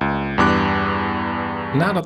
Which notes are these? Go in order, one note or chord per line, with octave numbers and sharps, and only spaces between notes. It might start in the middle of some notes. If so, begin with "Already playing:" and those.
C#2
E2 G2 D6 F#6